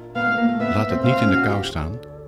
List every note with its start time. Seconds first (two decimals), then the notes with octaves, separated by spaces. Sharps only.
0.16 B3 F5
0.27 A3
0.38 A#3
0.49 A3
0.60 B3 E5
0.90 C4
1.05 C4 F5
1.20 C#4
1.35 F#4
1.50 G4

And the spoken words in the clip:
Laat het niet in de kou staan,